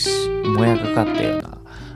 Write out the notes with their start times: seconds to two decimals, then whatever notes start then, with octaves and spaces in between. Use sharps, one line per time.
0.06 G4
0.45 F#4
0.58 F#4
0.67 F4
0.75 E4
0.84 D#4
1.06 F4
1.14 E4
1.23 D#4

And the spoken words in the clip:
もやがかったような、